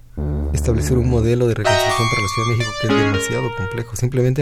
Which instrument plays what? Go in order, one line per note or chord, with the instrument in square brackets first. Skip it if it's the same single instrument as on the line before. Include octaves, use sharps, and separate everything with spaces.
[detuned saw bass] D2
[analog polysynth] F#4 D#5 E5 G5 A#5
C#6 D6 C7
D5
G#3 C#4 G#4
A#4